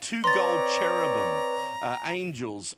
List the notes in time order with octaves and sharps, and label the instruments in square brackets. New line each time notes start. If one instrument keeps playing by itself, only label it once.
[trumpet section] C4 C#5 D5 [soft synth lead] B4 [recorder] A#5 [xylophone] C6 A6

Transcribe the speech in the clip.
two gold cherubim, uh, angels